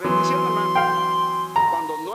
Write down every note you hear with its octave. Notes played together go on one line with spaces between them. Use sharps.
E3 F#3 B3 C6
F5 G5
A#5